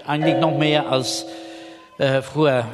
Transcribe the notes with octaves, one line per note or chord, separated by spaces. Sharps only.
E4 C5 C#5 D#5 F5 F#5